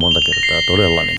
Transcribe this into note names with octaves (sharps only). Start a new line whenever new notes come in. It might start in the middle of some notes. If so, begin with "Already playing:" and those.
G7
F7
F7
A#6
C7